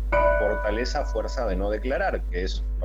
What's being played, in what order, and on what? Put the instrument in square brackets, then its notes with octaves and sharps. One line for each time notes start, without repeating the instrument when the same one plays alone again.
[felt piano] D5 E5 B5 F#6 C#7 D7